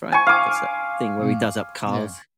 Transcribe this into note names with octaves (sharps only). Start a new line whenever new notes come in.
G#5 C#6
F5 D6